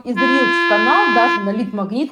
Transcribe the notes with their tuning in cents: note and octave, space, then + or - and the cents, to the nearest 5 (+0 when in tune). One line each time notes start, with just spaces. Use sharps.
F4 -35